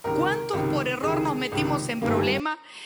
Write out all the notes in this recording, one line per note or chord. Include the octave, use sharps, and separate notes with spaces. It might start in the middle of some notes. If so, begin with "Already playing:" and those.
C#2 C3 D#3 A#4
C#2 C3 D#3
C#2 C3 D#3 G#4
C#2 C3 D#3
G1 G2 D#3 A#3
G3